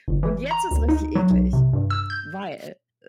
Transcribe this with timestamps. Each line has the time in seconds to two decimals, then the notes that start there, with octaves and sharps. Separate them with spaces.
0.08 G1
0.23 E3
0.51 A#5
0.71 D2
0.89 D#4
1.15 F#3
1.30 B1
1.53 C3
1.73 G2
1.90 E6
2.10 G6